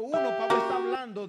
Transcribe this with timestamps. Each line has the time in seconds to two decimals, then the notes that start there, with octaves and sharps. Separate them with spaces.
0.14 G4 E5
0.50 A#3 F#4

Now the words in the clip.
1, Pablo está hablando